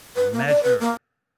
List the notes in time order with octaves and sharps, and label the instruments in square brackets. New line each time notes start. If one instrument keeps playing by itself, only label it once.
[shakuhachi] B4
A#3
D5
B4
A#3